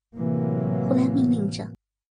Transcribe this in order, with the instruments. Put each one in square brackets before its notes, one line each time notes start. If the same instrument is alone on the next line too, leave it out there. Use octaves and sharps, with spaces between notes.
[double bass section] A2 C3 E3 F#3 A#3